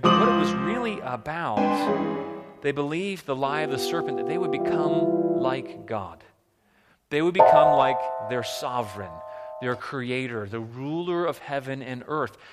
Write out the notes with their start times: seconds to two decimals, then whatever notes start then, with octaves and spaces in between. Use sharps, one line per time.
0.03 C#2 F3 C5 D6 D#6 F#7
1.57 C4 D4 B4 G5 G#5 C6
1.87 G2 E3 G#3 C#4 G#4
3.45 B3 F4 G4
4.57 E3 G3 E4 F4
7.39 C5 D#5 E5 F#5 A5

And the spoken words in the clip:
But what it was really about, they believed the lie of the serpent that they would become like God. They would become like their sovereign their creator, the ruler of heaven and earth.